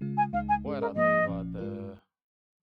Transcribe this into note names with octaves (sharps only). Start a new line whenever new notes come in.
C#3 G#3 F4
G#5
C#2 C#3 G#3 D#4 F5
G#5
G#2 G#3 C#4 G#4
A#4
G#2 F3 A#3 D#5
A#1 A#2 F3 C#4
G#2 G#3 F4 A#4